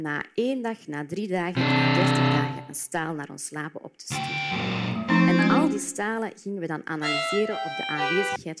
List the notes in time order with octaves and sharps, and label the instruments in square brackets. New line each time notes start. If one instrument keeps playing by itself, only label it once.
[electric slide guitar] C3 D4
[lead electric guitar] D2 G5
F#2 A#2
[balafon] A3
[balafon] F3 D#4 C#6 [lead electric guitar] C4
[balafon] G#3 C#4 F4
[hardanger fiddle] E5 F5
G5
G4 B4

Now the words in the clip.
na één dag, na drie dagen en na dertig dagen een staal naar ons laben op te sturen. En al die stalen gingen we dan analyseren op de aanwezigheid